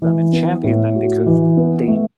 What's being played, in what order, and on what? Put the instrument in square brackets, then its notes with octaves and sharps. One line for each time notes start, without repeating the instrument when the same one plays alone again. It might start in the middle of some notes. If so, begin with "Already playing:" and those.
[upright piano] E3
B3
A2
F#4
E3
B3
A3